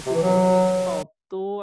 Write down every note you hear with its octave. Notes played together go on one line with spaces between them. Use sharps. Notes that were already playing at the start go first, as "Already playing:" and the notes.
C3
E3
F#3